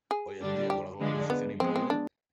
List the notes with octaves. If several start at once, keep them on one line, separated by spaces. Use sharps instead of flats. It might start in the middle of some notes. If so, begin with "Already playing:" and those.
G#4
D3 G3 D4
G4
D3 F3 G#3 D4
B3
F3 G#3 B3 C4
C4
D4